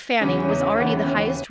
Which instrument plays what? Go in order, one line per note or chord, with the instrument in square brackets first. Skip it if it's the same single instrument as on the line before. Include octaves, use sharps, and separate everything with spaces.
[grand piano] E2 C#3 E3 [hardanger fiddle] C#4
[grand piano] E2 C#3 E3
[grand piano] D#2 C#3 E3 [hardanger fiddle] B3
[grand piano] D#2 C#3 E3 [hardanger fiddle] C#4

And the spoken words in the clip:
Fanning was already the highest